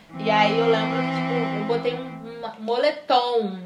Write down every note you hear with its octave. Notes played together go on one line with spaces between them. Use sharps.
E3 C4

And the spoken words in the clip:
E aí eu lembro que, tipo, eu botei um, um moletom.